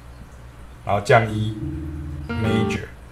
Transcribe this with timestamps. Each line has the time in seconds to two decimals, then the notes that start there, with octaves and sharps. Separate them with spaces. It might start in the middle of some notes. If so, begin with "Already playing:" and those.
1.28 B1 A2 D#4 E4
1.61 D#2 C#3 D4
2.29 F2 A#3 F6
2.44 F#2 E3 G3 A3 A#3 D4 G4